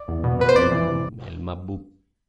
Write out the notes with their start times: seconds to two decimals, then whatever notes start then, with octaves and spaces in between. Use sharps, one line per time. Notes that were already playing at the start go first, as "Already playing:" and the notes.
Already playing: D5
0.08 E2
0.24 B2
0.40 B2 B4
0.49 C5
0.56 F2 D5
0.71 E3
0.87 C3